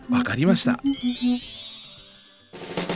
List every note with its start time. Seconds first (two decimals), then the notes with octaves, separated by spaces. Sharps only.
0.09 B3
0.46 A#3
0.65 B3
0.84 C#4
1.02 B3
1.22 B3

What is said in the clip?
わかりました。